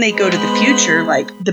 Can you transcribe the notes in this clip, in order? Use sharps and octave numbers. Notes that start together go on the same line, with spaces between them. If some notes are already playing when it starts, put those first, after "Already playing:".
G#3 B3 C5 B5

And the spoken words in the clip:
they go to the future, like the